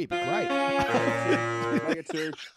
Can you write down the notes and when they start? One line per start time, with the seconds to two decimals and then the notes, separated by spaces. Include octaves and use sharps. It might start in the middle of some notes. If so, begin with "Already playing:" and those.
0.11 F4
0.49 C#4
0.89 A#2